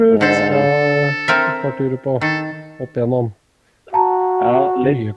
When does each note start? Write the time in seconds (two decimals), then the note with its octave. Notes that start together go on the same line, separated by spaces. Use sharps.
0.21 D3 A4 C5
0.50 A4
1.28 C4 A#4 E5
2.21 D#3 A4
3.93 F#4 F5 A5 A#5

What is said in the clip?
du fiska et par turer på opp igjennom. Ja, litt. Mye